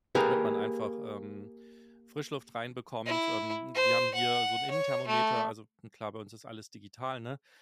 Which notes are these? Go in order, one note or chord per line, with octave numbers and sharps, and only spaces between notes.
A#3 G4 G#4 A#4 B4
E4
C5
F#5
C#5
A3